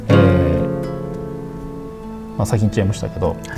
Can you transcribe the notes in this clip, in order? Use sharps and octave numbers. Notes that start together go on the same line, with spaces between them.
C#3 F3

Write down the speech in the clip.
えーまあ、先に言っちゃいましたけどはい。